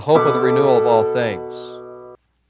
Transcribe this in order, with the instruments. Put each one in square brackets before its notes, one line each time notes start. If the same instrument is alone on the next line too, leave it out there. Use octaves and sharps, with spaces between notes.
[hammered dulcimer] B2 B5 D6 [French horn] A4